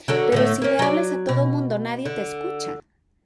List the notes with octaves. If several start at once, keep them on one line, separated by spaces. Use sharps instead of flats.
D3 F#3 A4
A2 D3 A3
A#3 C#4
F#3 D5
B2
D3